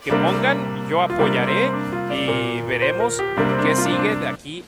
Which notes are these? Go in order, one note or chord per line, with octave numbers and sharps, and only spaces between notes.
C3 G3 A#3 D4
F4
C3 G3 A#3 D4
C4
D4
F4
D5
A#2 A#3
C5
A#4
G4
C3 G3 A#3 D4
C4
D4
C4
F4
D4
C4
D4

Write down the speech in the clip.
que pongan, yo apoyaré y veremos qué sigue de aquí